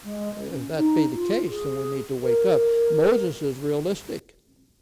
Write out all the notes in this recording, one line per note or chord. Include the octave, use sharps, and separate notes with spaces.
G#3
C#4
D#4
F4
G#4
A#4